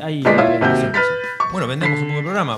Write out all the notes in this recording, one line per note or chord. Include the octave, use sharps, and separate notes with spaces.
G1 A#2 G#3 D5 B6
E4 F4 C#5 E5
D#2 C3 F#4 G6
B4 F6 A6 B6
C#6
D3 B6 C7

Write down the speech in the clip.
hay novedades sobre eso. Bueno, vendemos un poco el programa.